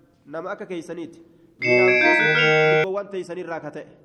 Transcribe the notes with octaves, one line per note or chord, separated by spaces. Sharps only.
B2 C7 C#7 E7
G#6 D7
D#4 F4 G6 B6
D#3 F#6
D#3 F6 C#7 F7